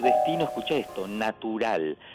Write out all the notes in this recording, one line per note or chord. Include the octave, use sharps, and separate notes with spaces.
D5 D#5 F#5 G5